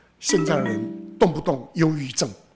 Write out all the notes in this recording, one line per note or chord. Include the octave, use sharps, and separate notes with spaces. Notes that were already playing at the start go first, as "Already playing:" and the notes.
D4
G4
F#3
G#3
E4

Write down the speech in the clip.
现在的人动不动忧郁症，